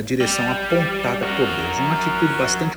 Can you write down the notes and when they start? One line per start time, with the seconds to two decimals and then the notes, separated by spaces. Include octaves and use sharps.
0.21 G3
1.23 F#4 A#4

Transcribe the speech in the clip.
direção apontada por Deus. Uma atitude bastante